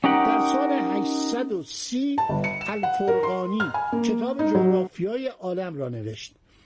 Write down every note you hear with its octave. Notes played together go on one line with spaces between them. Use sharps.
C#4 D#4 G4 A#4 F#5
A5
G1
C#7
E7
F#5
A#4
C6
F6
G#5
A#3
D#4
F#3